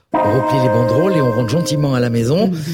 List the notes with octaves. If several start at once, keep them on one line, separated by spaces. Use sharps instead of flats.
D#4 C5